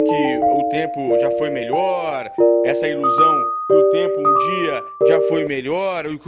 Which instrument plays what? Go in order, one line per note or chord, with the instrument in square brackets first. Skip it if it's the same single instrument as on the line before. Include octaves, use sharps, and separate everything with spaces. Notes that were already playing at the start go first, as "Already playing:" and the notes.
Already playing: [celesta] D#4 A4 D5
A5
G5
F5
F4 A#4 D5
G5
F4 A#4 D5
D#6
D#6
G4 D5
D#6
D6
G4 A#4 D5